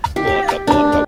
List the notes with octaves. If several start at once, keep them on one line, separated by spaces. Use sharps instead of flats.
G4
D4